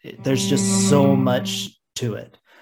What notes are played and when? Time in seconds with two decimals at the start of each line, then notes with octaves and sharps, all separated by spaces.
0.19 A2 G3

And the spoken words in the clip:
there's just so much to it,